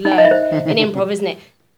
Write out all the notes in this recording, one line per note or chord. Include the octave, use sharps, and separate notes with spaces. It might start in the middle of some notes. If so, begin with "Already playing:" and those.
D#4
G#5
D#5
E5
C5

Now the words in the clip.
learn in improv, isn't it?